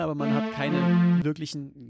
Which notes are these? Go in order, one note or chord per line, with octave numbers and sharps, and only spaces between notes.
A3
F3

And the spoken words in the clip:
aber man hat keine wirklichen